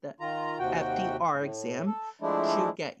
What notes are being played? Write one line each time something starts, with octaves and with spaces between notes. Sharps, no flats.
D#3 F4 A#5
D#2 C3 F#4 G5
A2
A4
F3 G#3 A3 D4 E4